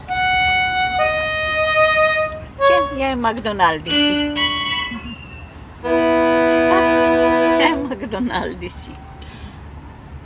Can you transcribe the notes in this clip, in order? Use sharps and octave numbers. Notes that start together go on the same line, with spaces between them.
F#5
D#5
C#5
D4 F#6
B5 C#6
B3 E4